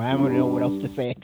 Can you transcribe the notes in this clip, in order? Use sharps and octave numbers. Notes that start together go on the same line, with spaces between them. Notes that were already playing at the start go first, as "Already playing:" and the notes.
F2
C#3
G2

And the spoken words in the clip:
I don't know what else to say